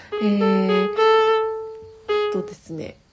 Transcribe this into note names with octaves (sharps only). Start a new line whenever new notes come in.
G#4
A4
G#4
A4
G#4